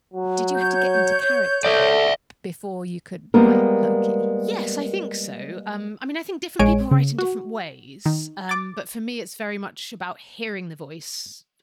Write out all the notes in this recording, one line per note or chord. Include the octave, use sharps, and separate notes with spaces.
F#3
C#5 G6
A4 D5 E5
G3 G#3 A#3 B3 A#4
A#1 G#3 C#5 G#5 D7
C#3
F#4
D#3
D6 A6